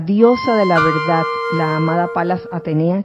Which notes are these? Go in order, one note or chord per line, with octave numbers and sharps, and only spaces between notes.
C6
A#4 D6 F6 F#6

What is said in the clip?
diosa de la verdad, la amada Palas Atenea,